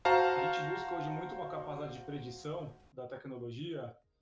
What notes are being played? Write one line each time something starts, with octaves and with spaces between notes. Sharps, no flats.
F#4 C5 F5 A5 A#5